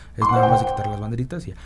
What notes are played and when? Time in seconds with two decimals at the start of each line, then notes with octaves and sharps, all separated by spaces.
0.22 C6
0.29 F#5
0.36 C5
0.43 G5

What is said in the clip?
Es nada más de quitar las banderitas